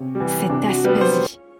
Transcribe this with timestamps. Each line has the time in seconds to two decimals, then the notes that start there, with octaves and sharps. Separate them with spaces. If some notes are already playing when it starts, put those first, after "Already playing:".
Already playing: C3
0.15 G3
0.20 E3
0.50 C3 D4
0.67 F#4
0.84 G3 B3 B4
1.01 C5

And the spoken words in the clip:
c'est Aspasie,